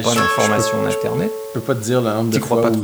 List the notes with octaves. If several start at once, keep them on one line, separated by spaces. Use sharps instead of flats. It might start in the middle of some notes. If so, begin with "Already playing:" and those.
A4 C#5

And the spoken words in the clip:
demandent pas d'informations d'Internet. Je peux pas te dire le nombre de fois pas où?